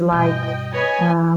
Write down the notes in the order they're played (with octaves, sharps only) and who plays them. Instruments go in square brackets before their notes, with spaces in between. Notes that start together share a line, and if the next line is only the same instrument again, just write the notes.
[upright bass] G2 B2 [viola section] D#5 G5
[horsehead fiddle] B4 C#5 [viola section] D#5 G#5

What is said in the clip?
like uh,